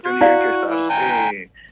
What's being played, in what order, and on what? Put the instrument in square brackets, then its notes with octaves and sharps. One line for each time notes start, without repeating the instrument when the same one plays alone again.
[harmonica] F#4
[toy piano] E4 D5 F5
[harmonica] E3
G5 G#5 A#5